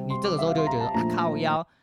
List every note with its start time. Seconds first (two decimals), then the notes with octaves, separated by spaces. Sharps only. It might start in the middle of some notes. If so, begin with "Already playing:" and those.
Already playing: C3 G3 C4
0.10 C6
0.25 D6
0.39 E5
0.48 F5
0.58 C6
0.67 A#5
0.80 A5
0.94 A#2 F3 A3 D4 A#5